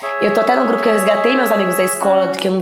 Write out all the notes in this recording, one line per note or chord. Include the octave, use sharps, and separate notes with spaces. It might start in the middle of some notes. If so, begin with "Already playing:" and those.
G#4 C#5 E5
C#4 F#4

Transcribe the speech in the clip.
Eu tô até num grupo que eu resgatei meus amigos da escola, que eu não